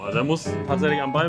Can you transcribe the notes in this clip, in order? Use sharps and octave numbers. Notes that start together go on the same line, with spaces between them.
D5
G2 C3 D#3 E3 G#3
G2 C3 F#3
C3 C#5 G#5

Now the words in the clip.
also er muss tatsächlich am Ball